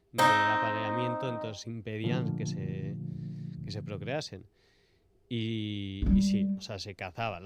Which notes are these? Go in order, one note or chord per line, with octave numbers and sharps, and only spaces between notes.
C4 D#4
A#2 D3 F3 A3
G3 G#3